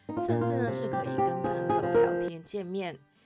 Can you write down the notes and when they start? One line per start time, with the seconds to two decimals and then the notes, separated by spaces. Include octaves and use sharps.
0.09 D#4
0.17 F4
0.28 A#2
0.41 F4
0.67 C3
0.93 G4
1.06 C3
1.18 G4
1.44 F3 G#4
1.69 G#4
1.83 F3
1.94 A#4